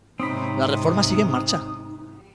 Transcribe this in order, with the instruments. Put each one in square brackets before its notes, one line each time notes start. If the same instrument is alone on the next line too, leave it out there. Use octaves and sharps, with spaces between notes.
[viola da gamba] G#2 C3 [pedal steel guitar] C4 C#4 B5 [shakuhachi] D#4 [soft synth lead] D#6